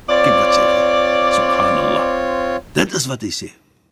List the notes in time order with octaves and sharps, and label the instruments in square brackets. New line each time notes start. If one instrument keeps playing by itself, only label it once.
[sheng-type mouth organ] C4 F4 C#5 [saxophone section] D5